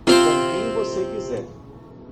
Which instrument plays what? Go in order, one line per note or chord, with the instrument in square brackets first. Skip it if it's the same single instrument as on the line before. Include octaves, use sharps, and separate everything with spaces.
[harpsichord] C3 C4 C5 [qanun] F4 F5